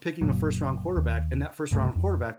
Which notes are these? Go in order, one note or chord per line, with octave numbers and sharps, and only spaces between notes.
F#1 A#2 F#3
D#2
C2 G2 C#3 A3
F2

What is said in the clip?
picking a first round quarterback and that first round quarterback